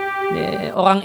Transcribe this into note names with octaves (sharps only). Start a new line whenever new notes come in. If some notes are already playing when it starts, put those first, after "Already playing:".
Already playing: G4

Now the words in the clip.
orang